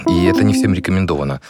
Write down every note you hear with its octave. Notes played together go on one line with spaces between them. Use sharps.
E4
F4
E4
C4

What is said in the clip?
И это не всем рекомендовано.